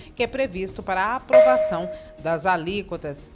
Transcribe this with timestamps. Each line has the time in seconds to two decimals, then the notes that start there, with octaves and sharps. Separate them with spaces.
1.33 D#5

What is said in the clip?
que é previsto para a aprovação das alíquotas,